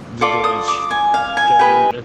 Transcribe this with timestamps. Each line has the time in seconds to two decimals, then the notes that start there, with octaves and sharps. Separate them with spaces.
0.21 F4 A4 D5 D6
0.44 D#6
0.68 D6
0.91 G#5
1.14 F5
1.37 G#5
1.59 G4 B4 D#5